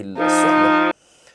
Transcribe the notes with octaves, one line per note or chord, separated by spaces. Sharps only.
F3 D#4